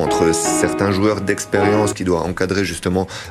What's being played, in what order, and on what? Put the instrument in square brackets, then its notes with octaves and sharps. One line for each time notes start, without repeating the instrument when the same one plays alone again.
[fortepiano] E4 G#4
D#4 F#4
G#4
D#4 F#4